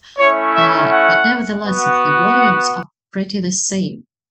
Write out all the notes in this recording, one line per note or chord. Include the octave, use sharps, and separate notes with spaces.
A3 C#4 E4 C#5
E5
F#5
B3 F#4
F#5